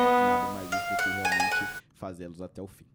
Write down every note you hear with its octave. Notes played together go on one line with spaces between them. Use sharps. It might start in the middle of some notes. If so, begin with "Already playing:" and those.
Already playing: B3 D#5
F5
F#5
G#5
A#5
G#5
F#5